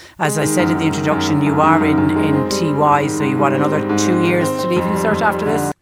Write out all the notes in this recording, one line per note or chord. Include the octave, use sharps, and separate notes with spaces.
G#3
D#3
F#2
D#3
D#3
F#2
F#2
F#2
D#3
F#2
F#2
G#3
C4
G3
G3
G#2
D#3
G#2
G3
C4
G#2
G#2
C4
D#3
C4
C4
F2
G3
F2
G3
D3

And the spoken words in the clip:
As I said in the introduction, you are in in TY, so you want another two years to leave in search after this.